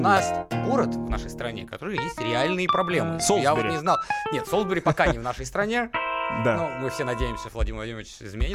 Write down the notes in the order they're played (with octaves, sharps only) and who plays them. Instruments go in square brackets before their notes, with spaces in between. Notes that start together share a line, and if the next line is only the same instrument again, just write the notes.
[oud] F2 D#4 F5
D#2 A#2 F4
[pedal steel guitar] A#4
D#4
D6
E3
F5
F#4
E6
G#5
A4
G4
E4 A#4 C5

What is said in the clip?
у нас город в нашей стране, который есть реальные проблемы. Я вот Солсбери. не знал. Нет, Солсбери пока не в нашей стране. Да. Но мы все надеемся, Владимир Владимирович изменит.